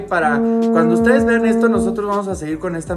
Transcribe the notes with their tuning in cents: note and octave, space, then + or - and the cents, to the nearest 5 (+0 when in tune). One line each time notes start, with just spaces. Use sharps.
A#3 -35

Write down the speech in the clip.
para cuando ustedes vean esto, nosotros vamos a seguir con esta